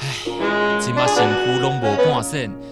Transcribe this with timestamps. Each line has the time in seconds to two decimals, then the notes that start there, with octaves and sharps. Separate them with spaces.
0.39 E3 G#3
0.97 D4
1.06 G#4
1.16 B3 D4 F#4
1.84 C#4
1.98 B3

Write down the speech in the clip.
唉，即马身躯拢无半身，